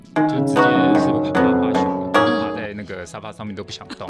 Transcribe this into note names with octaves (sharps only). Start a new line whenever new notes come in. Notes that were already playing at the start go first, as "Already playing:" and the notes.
D#3 G#3
C#3
G#2 B3 D#4 F#4
F#2
G#2
F#2 D#3
F2 F#3 B3
F#2 B2
G#2 A#3 C#4 G#4